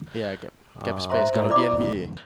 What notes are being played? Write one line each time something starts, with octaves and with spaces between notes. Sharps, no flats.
C5 E5 A#5 C6
E4 D5 B5 D6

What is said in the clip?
iya cap, cap Ah, space kalau di NBA.